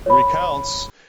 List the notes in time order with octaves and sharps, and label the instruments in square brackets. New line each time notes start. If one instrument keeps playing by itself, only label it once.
[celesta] C#5 B5